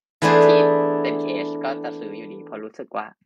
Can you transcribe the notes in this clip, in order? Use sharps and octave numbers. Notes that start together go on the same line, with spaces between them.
E3 A3 B3 D4 G#4 C5